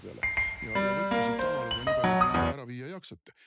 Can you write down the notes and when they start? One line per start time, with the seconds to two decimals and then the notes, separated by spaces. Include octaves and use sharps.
0.23 C7
0.37 C7
0.75 G3
1.11 A#3
1.39 C5
1.71 F#7
1.87 D#5
2.04 F#3
2.21 D#6
2.34 E2